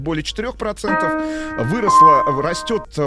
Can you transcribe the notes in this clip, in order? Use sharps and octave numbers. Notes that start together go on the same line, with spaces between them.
D#4
C6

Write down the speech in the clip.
более 4%, выросла, растет